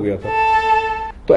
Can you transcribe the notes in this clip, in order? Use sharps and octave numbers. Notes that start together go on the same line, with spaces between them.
A4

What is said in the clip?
गया था तो